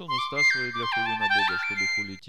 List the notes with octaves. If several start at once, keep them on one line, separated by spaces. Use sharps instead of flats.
C6
D6
C7
G6
D6
C6
G5
A5
A5
G5
A5
F6
D7
C7